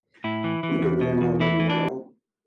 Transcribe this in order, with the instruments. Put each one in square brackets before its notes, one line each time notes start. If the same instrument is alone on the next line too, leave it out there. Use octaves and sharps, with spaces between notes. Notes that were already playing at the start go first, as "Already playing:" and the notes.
[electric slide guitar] A2 E4
E3
E3
E2
B2
E2
E3 E4
E3
D4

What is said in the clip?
Muito bem, irmão Daniel,